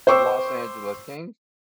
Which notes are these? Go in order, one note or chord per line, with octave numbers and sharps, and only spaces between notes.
C5 G5 C#6 D6 E6